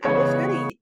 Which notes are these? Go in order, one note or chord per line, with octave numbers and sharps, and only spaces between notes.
C#3 E3 G#3 B3 C#5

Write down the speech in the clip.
I was gonna